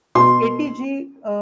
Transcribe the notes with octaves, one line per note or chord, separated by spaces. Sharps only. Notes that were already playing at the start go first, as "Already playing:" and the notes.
B2 C6